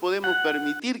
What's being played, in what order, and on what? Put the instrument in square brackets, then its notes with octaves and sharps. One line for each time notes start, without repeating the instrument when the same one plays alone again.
[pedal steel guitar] F#5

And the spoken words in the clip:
podemos permitir